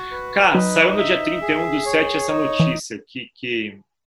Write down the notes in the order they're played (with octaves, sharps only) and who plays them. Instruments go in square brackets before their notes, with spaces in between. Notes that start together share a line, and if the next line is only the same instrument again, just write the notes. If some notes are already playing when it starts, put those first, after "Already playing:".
Already playing: [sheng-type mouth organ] F#4
B4
[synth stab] F#3 [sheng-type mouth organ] D#4
[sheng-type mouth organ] E5
G#4
C#5
D#4
[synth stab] E3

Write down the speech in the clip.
Cá, saiu no dia 31 do 7 essa notícia que, que